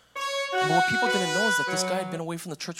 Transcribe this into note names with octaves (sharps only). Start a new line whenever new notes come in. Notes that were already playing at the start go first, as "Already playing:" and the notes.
C#5
F#4
B4
F#3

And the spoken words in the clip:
But what people didn't know is that this guy had been away from the church